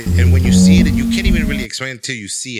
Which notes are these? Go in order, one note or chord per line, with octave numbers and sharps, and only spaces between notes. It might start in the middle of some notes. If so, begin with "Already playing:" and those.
F2
F#2
A#3
G#3